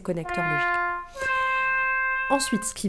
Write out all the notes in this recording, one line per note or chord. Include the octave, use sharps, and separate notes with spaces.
F4
C5